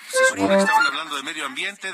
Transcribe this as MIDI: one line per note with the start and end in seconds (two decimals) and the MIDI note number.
0.15 0.29 72
0.35 0.46 43
0.48 0.63 55
0.65 0.76 81
0.80 0.88 89